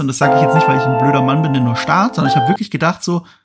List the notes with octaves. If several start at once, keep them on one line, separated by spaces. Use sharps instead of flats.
A3 C4 D#4 F5
A5
G5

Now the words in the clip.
und das sage ich jetzt nicht, weil ich ein blöder Mann bin, der nur starrt, sondern ich habe wirklich gedacht, so,